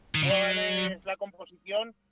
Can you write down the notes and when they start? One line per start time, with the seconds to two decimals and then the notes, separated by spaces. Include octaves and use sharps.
0.15 D#3
0.22 C#3
0.30 F#3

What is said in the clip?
cuál es la composición